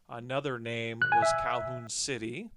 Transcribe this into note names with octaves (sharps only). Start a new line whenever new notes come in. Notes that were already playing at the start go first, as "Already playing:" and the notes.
F#6
G#5
E5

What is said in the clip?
Another name was Calhoun City.